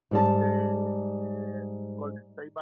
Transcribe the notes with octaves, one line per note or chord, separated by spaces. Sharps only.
G#2 G3 A5